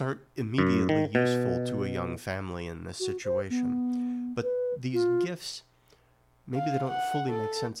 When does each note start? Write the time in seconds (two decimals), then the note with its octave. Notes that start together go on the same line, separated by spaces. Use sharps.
0.58 F#2
0.89 D#3
1.15 B2
3.00 F#4
3.25 C5
3.50 B3
4.43 B4
4.93 F4
6.55 F5
6.90 F#5
7.28 A4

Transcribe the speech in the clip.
aren't immediately useful to a young family in this situation these gifts, maybe they don't fully make sense